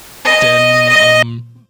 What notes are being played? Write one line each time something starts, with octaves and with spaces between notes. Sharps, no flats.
D#5
D#5